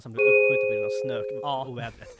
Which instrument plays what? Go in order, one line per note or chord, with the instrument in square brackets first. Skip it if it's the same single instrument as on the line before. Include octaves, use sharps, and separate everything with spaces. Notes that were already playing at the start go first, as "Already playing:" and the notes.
[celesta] G#4 C5 D#7